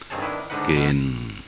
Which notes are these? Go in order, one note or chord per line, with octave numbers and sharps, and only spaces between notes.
G2 D#3 C4 G#4 C#5 A5
D#3 D4 E4 B4
G#2 D3 D4 D#4 B4 F#5
B2